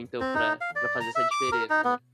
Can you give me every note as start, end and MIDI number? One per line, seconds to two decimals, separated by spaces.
0.20 0.34 60
0.35 0.53 63
0.61 0.71 77
0.76 0.99 74
1.00 1.11 82
1.15 1.28 76
1.31 1.51 86
1.52 1.64 70
1.70 1.81 63
1.84 1.94 59